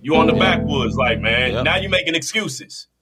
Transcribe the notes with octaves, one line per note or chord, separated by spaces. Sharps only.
E1 D#2 A3 B3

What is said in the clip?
You on the Yep. backwoods, like, man. Yep. Now you're making excuses.